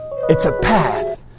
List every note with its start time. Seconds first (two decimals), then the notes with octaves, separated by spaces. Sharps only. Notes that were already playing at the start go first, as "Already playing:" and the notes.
Already playing: D#5
0.12 C#5
0.17 C5
0.23 B4 D#5
0.35 C#5
0.47 G#4
0.59 F#4
0.77 G4
0.89 F5
0.94 G#4 E5